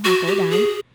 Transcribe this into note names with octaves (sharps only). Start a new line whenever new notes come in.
F#4
G4
G#4